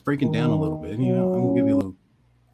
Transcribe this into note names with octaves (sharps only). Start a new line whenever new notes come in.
D#3
F#3
C#4